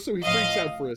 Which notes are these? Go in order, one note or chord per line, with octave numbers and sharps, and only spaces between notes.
A2 F3 D#5 F5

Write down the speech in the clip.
So he freaks out for a